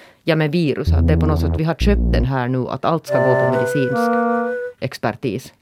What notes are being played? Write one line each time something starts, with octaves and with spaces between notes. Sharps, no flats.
E2
A#1
C3 D5
B4
A#3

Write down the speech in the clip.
ja med virus, att det är på något sätt, vi har köpt den här nu, att allt ska gå på medicinsk expertis.